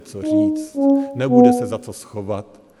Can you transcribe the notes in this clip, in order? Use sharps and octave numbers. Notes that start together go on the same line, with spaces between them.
D#4
C#4
B3